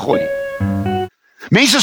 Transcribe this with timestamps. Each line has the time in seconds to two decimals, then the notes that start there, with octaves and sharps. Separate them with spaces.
0.13 C#5
0.60 G2
0.86 F#4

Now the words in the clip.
gooi. Mense